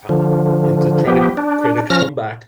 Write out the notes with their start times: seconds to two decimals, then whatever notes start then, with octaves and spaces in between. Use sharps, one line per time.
0.09 D3 F3
1.07 F3 B3 G4
1.37 D4
1.90 F3 C#4 F6 A#6